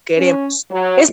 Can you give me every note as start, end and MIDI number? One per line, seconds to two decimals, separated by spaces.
0.18 0.50 61
0.71 0.98 54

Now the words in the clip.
queremos es